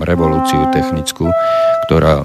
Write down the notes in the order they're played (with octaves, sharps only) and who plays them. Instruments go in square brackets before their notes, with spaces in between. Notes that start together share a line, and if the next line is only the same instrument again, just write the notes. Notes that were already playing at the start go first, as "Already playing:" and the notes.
[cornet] C4
E5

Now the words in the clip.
revolúciu technickú, ktorá